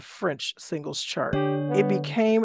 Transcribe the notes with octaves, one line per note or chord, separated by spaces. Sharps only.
D3 D4 G4 C#5
B3